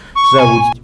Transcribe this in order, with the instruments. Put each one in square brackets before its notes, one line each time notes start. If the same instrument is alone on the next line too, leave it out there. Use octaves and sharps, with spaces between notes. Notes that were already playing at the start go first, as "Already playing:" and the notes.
[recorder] C#6
G#5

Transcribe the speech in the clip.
是在五